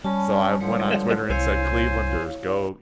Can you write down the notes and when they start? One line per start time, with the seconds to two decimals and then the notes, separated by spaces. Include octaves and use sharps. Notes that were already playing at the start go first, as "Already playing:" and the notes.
0.04 G3 C#4 A5 B5
0.60 D3 F3 G#3 B4 C#5
1.30 C2 E4 C5 C#5 F5 G#5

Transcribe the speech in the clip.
so I went on Twitter and said, "Clevelanders, go!